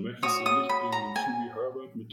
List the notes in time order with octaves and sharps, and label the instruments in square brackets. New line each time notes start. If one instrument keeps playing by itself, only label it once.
[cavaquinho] F#4 C#5 D#6
D#6
B5
A#5
G#5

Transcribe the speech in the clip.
möchtest du nicht gegen den QB Herbert mit